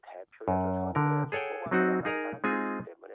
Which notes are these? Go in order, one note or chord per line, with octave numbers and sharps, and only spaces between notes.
F#2
D3 A#4
G#4 A4 C#5 F#5 G5
F#3 C4 D#4 F#4
D#4 G#4 A#4 A#5
G#3 C4 D#4 F4 G#4 G#5